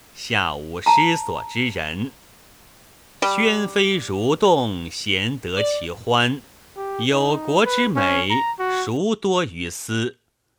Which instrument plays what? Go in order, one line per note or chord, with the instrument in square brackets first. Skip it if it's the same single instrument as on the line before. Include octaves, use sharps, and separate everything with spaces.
[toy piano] A5 A#5
[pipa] G3
[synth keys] D5
[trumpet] G4
D#4
B4
C#4
A#5
F#4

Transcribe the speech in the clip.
下无失所之人，宣妃如动，贤得其欢。有国之美，孰多于斯？